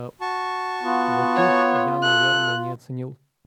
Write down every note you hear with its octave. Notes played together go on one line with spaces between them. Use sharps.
F#4 A5 C#6
B3 F4
C#5
A4 F#6